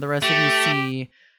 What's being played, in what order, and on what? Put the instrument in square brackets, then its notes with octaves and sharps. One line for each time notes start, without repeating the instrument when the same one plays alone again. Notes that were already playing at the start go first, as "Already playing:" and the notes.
[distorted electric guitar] A3 [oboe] G4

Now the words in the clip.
The rest of you see